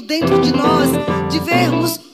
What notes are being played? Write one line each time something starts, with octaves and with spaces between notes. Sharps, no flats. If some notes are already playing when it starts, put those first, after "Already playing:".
F2 C3 E3 E4
G4
B3
C4
F2 C3 E3 A3 B3
C4
D4
F2 D3 G3
B1 B2 A3 C4
E4